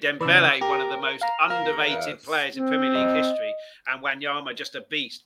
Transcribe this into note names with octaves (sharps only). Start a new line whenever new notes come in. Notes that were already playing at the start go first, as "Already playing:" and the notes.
C#3 E3 B4 D5 E6
G4 A#4
F5 A#5 F6
A#4 F5
C4
D#5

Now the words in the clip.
Dembele, one of the most underrated yes. players in Premier League history, and Wanyama just a beast.